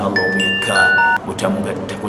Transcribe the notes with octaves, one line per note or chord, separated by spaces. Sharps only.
A6
F7
F#6
A#5